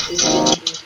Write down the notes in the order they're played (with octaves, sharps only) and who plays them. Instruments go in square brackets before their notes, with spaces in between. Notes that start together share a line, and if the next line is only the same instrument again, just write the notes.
[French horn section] C3 D#3 F#3 A#3 D#4